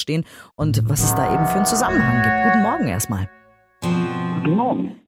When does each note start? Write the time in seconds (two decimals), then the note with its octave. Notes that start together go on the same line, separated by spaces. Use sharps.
0.61 A2
0.98 C3 D#3 F#3 B3 C#4
1.31 F3
1.87 A1 A3 F#4 C#5
3.82 B2 F3 C4